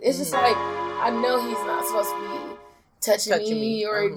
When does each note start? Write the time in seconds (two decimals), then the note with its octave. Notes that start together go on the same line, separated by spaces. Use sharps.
0.32 F#1 F4 G#4 C#5 D5 B5 A#6